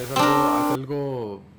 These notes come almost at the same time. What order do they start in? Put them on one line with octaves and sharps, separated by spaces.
C4 D4 A#4